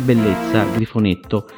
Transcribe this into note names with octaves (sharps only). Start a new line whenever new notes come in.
F3 A#3 E4